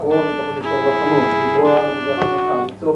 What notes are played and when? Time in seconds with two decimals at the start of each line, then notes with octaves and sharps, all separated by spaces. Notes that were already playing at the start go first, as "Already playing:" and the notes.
0.10 D4 A4
0.63 E4 G#4
1.65 D4
2.18 F#4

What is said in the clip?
ראש בתוכו של שור וחמור, לזרוע ולזרק המלאכה, לקצור